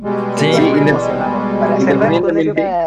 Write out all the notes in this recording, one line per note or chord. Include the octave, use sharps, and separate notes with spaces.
B2 G3 G#3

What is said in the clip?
¿no? Sí, estoy muy emocionado. Para cerrar con